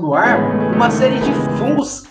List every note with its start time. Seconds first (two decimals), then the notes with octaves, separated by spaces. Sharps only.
0.13 C#4
0.23 A1 A2 E3 G#3 B3
0.35 G#3 B3
0.48 A3
0.60 G#3
0.73 F#1 E2 D#3 A3
1.21 D#2 C#3 E3 G#3 B3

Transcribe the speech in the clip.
do ar, uma série de fungos